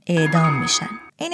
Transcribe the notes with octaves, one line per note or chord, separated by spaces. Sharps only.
G#6
C7
D#6
C#7